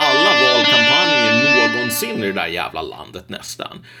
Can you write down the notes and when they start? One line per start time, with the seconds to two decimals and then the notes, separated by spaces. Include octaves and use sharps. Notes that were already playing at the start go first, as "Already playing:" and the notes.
Already playing: D4
0.64 D4